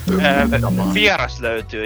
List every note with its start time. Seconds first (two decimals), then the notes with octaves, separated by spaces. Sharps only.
0.07 F#3
0.22 D4
0.38 A#3
0.54 A#2
0.69 F#3
0.85 D4